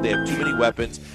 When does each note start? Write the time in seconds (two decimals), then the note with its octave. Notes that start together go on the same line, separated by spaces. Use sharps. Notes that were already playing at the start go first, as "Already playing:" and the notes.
Already playing: E3 A3 C4 E4
0.13 G6
0.43 F6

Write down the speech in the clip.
They have too many weapons.